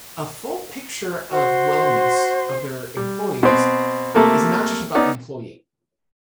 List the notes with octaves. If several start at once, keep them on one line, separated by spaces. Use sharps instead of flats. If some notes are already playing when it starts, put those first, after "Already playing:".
F#4 C5 C6
G3
B2 C4
C3 A3 A#3 A4 A#4
B3 C#4 D#4 D5